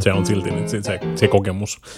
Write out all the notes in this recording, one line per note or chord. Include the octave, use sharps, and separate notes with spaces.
F3 C#4 A4
E3 G#3 C4 D#4
C5 D#5 E5 G#5
D2 D3 E3 A#3 G4 B4
G4 A4 A#4 C5 F5 G5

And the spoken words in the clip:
Se on silti nyt se, se, se kokemus